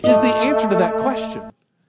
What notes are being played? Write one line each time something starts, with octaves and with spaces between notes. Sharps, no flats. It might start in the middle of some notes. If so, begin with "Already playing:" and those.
A3 D#5